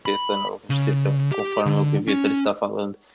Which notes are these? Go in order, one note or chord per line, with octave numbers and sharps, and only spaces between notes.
B5
C#3
G4
D3
C#4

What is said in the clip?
texto da nova Constituição, conforme o que o Vitor está falando.